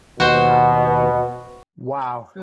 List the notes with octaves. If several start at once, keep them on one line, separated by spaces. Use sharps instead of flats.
D#2 B2 B3 F#4 C5